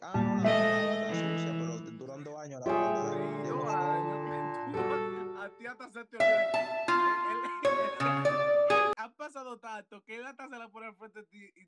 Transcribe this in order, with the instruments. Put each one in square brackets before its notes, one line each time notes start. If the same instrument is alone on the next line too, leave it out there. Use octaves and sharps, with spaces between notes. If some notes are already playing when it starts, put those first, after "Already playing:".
[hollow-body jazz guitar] A#2 G3 A5
[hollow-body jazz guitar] G#3 E5 [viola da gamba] A3 D#5
[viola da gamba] E3
[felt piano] G3 G#4 [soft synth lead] F4 [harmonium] C#5 E5 G5
[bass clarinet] A#2 [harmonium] D3
[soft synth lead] A5
[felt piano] G3 F#4 [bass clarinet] A4
[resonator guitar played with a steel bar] E5
A5
F4
C#5
C#3
D5
G#4